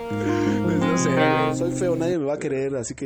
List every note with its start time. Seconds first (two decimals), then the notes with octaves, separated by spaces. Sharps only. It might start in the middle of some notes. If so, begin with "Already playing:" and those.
Already playing: A#3
0.11 G#2
0.29 F4
0.46 G#2
0.64 F3
0.81 G#3 C4
0.99 C3
1.17 D#3 C4
1.34 D#4